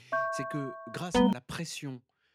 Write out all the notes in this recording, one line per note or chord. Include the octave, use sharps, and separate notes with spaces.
E5 C#6 G6
G3 A3 B3 A#5 G7